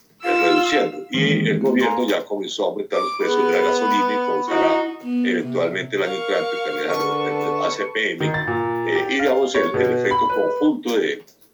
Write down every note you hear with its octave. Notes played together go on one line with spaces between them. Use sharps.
F4 F5 E6
D#3 E3 G#3 A#3 C4
A3 E4
F5 G#5 A#5 C6
D6
B3 G#4 B4
B5
D#4 E4 F#4
B3
C3
A#4 F5 C#6
D3 A4 B4 C#6
D#3
A6
A#2
G4
F5
C#5
B2
B5
B4